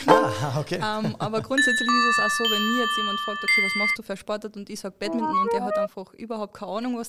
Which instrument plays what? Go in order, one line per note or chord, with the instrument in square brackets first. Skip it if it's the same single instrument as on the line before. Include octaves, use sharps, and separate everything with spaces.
[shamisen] D#4 A4 C5
[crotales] A6
D6
G7
C7
[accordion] E3
D#4
C#6
A#4
B3
D#5